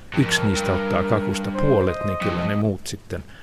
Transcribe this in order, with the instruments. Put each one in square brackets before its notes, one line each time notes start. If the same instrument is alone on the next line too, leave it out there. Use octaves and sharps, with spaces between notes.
[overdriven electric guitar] G2
[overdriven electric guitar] F2 [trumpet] A#4
[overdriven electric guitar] G2
[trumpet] C5
D#5
[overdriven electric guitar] F2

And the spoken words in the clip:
yksi niistä ottaa kakusta puolet, niin kyllä ne muut sitten